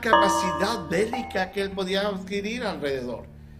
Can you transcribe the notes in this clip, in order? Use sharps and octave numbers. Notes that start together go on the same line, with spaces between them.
E4 C#5 D5 C6 D6 D#6
G5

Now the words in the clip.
capacidad bélica que él podía adquirir alrededor.